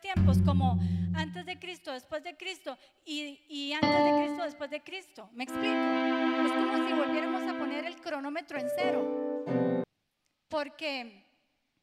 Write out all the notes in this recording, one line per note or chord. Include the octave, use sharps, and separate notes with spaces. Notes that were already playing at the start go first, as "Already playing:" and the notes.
F#2 F3
D4
C4 E4
D5
C4 D4 A4 B4 D5
B2 F3 G3 A3 B3 C4